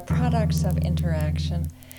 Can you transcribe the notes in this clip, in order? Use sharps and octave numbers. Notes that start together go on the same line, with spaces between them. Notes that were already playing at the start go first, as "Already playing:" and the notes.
E2 D3 E3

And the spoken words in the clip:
products of interaction.